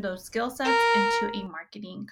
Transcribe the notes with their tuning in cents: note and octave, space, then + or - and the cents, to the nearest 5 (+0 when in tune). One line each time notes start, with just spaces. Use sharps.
A#4 -5